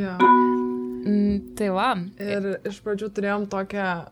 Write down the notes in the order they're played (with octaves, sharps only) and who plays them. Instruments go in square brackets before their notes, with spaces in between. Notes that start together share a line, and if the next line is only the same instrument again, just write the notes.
[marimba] B3 F#4 B5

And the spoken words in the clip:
Jo. Mm, tai va. Ir iš pradžių turėjom tokią